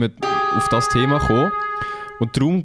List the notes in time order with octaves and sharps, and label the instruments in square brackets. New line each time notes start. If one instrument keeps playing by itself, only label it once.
[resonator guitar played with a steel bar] G4 [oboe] G#4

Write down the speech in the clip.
wir auf das Thema gekommen. Und darum